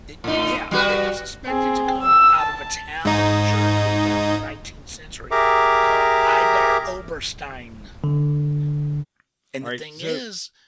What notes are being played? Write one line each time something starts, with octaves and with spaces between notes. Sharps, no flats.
A2 D#4
G3 F#4 B4
C4 G#4
E6
A5
G#2 D#4
G4 G#4 A#4 E5 A#5 D6
D3